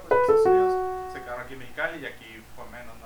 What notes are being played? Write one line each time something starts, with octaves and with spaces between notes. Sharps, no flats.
B4
A4
F#4